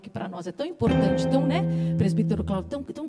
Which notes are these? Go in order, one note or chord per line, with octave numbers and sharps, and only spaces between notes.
E2 C4 C5